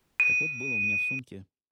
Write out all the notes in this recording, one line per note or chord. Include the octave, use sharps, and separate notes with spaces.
D#7